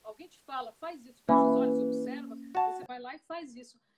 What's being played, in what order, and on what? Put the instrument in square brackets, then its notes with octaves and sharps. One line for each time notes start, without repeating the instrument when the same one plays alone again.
[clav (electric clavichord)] E3 [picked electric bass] A#3 C#4
[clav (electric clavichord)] F#4 A5